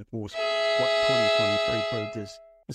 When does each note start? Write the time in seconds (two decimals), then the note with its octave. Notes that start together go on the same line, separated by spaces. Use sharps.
0.34 G#4 E5